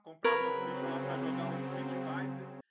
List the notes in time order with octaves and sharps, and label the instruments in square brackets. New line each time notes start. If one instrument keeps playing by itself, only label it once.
[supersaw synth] C#3 F#3 C4 [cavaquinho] A#4 B4 C#5